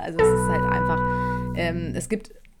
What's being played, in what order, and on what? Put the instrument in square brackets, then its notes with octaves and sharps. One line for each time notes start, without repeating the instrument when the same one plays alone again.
[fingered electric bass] B1 [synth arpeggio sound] A4 [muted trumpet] B4